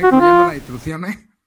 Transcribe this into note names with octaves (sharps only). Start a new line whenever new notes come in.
F#4
C4
F4